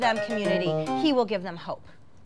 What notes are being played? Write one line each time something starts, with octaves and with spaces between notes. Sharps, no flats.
G3
G#3
G#3
F3 G#3
D#3
C3 C4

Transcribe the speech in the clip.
them community, he will give them hope.